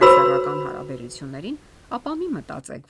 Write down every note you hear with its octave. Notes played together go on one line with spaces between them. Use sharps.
F#4 A4 B4 C5 B5 E6